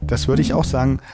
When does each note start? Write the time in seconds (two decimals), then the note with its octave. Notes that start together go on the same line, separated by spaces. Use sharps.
0.02 D2
0.33 D#2 A3 A#3 C4
0.62 C2 F2